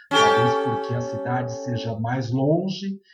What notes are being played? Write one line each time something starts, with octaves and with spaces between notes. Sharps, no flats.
C#4 G4 A4